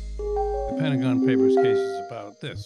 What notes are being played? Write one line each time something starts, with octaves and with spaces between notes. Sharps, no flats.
G#4
G5
C#5
C4
C4
C4
G4
G4
F5